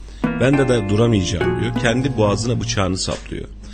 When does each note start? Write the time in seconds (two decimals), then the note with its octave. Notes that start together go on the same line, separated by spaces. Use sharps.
0.24 E3 A#3 B3
0.53 D4 F4 G5
1.41 A#2 F3 F#4 G#4
1.76 B3